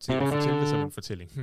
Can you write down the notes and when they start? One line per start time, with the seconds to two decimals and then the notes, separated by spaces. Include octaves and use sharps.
0.10 C3
0.20 C#3
0.31 D3